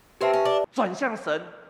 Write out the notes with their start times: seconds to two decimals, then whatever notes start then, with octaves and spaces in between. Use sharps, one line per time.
0.21 C4 G4 B4 E5 A5
0.33 C#4
0.45 D4